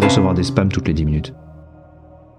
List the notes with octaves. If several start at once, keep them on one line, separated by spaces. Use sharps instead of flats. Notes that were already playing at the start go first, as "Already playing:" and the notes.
C3 C#4 B4 F5 A5